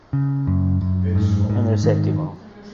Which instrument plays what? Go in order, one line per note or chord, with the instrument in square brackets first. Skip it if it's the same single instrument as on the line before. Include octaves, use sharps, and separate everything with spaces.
[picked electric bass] C#3
F#2
F#2
G#2
G#2
G#2 D#3